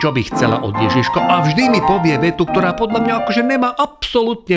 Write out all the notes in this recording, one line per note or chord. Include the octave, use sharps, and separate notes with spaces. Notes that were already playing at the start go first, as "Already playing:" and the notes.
Already playing: A#5 D6
D#2 D3 F3 A3 C4
A#2 F3 C4 A5 C6
A#5
A#2 F3 C4 F5 A5
D2 D3 A3 D#5 G5
A5 C6
G5 A#5
F5 A5
D2 D3 A3
F2 D#3 A#3 D#5 G5
F2 D#3 A#3 F5
G5
D5 F5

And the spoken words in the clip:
čo by chcela od Ježiško a vždy mi povie vetu, ktorá podľa mňa akože nemá absolútne